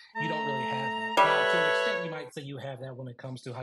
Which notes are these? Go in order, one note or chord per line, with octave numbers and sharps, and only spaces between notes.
A3 A#5
G3 A4 B4 C#5 E5 F#6